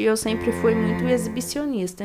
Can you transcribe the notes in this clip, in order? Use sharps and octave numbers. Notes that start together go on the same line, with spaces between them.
F2 F3